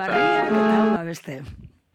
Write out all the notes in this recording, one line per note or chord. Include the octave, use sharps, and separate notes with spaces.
G#4 F5
A3 G#4